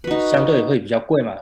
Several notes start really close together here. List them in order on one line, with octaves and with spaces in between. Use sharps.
B4 F#4 D#4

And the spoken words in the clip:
相对会比较贵嘛。